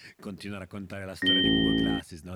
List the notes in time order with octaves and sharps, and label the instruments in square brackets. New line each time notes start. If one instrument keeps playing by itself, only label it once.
[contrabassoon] F#2 [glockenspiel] A#6 G7
[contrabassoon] A1